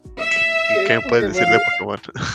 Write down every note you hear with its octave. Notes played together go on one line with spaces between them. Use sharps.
E5
F5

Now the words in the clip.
qué, qué- ¿Qué qué me puedes decir de Pokémon.